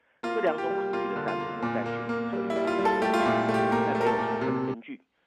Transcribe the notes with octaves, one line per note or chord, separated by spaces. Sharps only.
A#3 F4
A#3
G4
G3
A#3 F4
D3
F4
A#3
A#2
A#3
A#3
G3
E4
G3
F4
G3
A4
A3 G4
F4
E4
A#2
A3
G4
A#2 A#4
A3
A#4
A4
A#2
C3